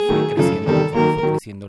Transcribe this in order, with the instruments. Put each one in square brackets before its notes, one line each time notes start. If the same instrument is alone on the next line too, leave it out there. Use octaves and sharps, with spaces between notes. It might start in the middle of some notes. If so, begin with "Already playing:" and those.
Already playing: [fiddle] G#4
[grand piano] D#3 F#3 A3
[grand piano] F#2 C#3 F3 [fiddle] A4
[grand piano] E2 C3 D#3 G3 [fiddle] A4
[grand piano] D#3 F#3 A#3 [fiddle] A#4
[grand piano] D#3 F#3